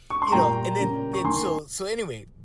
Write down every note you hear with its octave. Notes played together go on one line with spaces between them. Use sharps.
C#6
C6
A#2 G3 A#3 G5 A#5
C#3 G3 A#3
C#6
D#3 A#3 G#5 C6